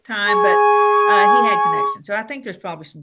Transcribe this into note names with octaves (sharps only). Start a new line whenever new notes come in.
G#4 G#5 C#6